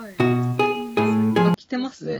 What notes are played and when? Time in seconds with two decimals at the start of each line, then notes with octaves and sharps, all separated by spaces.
0.20 B2 F#4
0.59 G#4
0.97 A2 G#4
1.36 F3 G#4